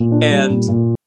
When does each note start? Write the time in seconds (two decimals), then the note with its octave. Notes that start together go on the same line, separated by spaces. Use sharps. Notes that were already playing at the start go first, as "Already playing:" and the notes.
Already playing: A#2
0.11 D4
0.30 G3
0.50 A#2
0.68 A#2